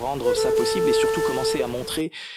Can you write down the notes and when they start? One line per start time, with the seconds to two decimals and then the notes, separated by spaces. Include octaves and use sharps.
0.24 B4
0.36 A4
0.55 A4